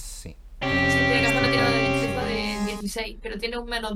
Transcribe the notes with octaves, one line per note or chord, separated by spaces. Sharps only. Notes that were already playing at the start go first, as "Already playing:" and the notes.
C3 C#4 G4
G#3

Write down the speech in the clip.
Sí. Eh, Sí, tiene que hacer una tirada de destreza de 16, pero tiene un menos